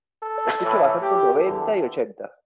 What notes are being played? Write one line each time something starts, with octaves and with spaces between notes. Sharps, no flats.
A4
A2 E3
G4
E2 D3 A4